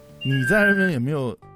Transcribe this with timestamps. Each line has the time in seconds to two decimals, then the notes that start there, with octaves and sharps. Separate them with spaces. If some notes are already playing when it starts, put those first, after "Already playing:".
0.21 F7
0.31 G#6
0.40 G6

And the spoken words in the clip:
你在那边也没有